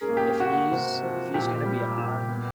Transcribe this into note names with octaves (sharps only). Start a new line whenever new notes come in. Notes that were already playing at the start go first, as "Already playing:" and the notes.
Already playing: G#2 C#4 G#4 A#4
A#3
G4
A#3 F#4
C3
F3
A#2 G4
G3
A#2
B3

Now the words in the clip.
If he's if he's going to be on